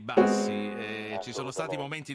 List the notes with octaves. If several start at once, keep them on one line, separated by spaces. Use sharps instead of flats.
G#3 B3 C4 F#4